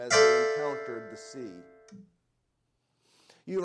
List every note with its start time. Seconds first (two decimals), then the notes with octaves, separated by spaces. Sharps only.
0.11 A4 C5 D5 E5 F5